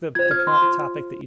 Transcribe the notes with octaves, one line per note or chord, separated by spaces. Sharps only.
F4 C5 G#6
F6
C6
F4 C5